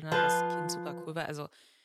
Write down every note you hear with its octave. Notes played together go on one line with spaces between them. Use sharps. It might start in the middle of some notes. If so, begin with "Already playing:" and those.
F3 F4 B4